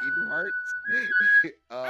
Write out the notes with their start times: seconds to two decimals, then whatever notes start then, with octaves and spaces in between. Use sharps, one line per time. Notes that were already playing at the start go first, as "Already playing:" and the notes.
Already playing: F#6
0.85 G#6
1.02 G#6
1.12 F#6
1.20 G#6